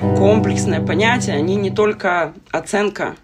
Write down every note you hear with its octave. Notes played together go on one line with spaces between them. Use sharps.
G2 B2 G3 D#4 B4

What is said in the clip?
комплексное понятие, они не только оценка,